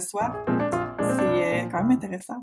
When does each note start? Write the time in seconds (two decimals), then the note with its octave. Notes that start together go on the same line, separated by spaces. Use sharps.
0.20 A#1
0.34 G#4
0.47 A#2 F3 G#3 C4
0.60 D4
0.72 A#1 F4
0.98 A#2 F3 G#3 D4
1.09 C4
1.19 D4
1.25 C2
1.52 A#2 F3
1.78 C2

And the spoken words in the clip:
soit. C'est euh, quand même intéressant,